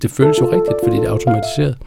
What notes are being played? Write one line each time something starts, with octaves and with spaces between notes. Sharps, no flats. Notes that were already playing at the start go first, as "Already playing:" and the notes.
A4
F4
A4
D5
F4
A4
A4
F5
E5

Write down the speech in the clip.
Det føles jo rigtigt, fordi det er automatiseret.